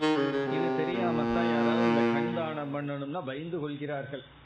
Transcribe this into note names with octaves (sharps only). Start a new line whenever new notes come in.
D#3
C#3
C#3
C3
A#2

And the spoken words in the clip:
இது தெரியாமத்தான் யாராவது இந்த கண் தானம் பண்ணணும்னா பயந்து கொள்கிறார்கள்.